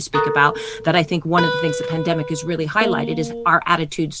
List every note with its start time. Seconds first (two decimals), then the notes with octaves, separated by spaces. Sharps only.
0.14 A4 A#4 A#5 C#6 D#6 F#6
1.38 B4
2.81 A#3